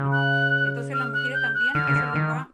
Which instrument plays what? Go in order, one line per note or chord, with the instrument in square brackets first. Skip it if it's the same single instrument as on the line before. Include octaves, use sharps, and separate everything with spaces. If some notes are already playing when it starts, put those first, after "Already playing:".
Already playing: [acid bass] C#3
[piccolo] F#6
F6
F#6
G6
F#6
[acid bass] D3 [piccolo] F6
[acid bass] C#3
D3
D#3